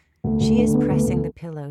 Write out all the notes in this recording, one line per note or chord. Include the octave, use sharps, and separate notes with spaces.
D2
D2
D3
B3
D2
D2